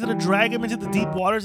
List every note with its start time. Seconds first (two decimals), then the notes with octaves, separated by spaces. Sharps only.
0.02 E3 G3
0.85 G3
0.96 D#3 F#3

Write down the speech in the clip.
gonna drag him into the deep waters